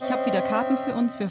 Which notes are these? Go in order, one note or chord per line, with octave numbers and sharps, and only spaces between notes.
C4 C#4 C5 D#5 E5